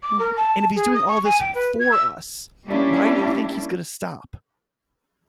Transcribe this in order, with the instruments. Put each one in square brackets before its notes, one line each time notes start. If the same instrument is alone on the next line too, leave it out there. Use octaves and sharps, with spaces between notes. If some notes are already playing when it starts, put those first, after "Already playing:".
[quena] D6
A#4
A5
G#4
D#6
C#6
G#5
G5
B4
G#6
E6
[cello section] G3 A#3 C#4 D4 E4 G4